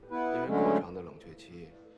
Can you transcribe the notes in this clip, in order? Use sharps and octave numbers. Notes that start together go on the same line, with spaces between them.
B3 E4 B4
D3 F#3 G#3 A3 C#4